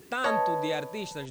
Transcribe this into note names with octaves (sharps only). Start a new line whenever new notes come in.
B4 C#5 D#5 A5 B5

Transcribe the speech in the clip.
tanto de artistas,